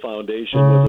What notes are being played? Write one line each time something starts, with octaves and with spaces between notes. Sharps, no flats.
C#3